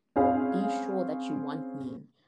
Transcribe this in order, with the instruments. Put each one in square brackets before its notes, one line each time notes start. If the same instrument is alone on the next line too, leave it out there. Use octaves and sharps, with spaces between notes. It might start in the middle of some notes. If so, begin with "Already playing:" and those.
[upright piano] C4 C#4 G#4 F5 B5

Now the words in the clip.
be sure that you want me.